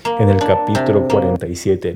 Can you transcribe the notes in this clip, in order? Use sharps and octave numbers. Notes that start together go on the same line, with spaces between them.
A#3
D4
C3
A#3